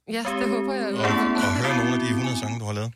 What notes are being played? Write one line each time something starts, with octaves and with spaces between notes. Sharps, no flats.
G#3 C4 G4
A3 B3 C#4 E4 G#4 F#5
A5 F#6
B3 C4 E4 F#4 G7
G#5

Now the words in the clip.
Ja, det håber jeg i Og, hvert fald. og høre nogle af de 100 sange, du har lavet.